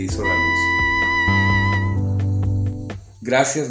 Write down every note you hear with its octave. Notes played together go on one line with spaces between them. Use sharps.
B5
G2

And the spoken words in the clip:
hizo la luz. Gracias,